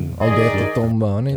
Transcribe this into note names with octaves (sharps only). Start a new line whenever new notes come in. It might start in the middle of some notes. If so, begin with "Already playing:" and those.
D#3 G#4 D5 D#5